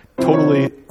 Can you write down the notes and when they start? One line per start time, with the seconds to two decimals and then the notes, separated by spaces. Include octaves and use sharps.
0.18 C3 F3 C4 E4 C5
0.33 C#5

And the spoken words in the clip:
totally